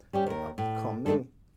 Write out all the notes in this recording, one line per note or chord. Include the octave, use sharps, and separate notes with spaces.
G3 C#4 G4
D#2 A#4
A2
G#3 A3 B3 D4 A4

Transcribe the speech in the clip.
för upcoming